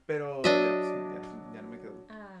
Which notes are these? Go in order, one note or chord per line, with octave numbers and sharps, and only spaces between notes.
F#3 D4 D#5 E5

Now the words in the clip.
Pero ya, pues, ya, ya no me quedó. Ah.